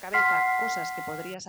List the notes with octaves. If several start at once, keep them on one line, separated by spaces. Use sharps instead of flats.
F#5 C6 F6 B6 C7